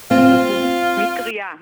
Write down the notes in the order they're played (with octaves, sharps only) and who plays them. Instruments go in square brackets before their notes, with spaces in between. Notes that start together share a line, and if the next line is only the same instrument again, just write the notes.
[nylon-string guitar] C4 [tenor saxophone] F4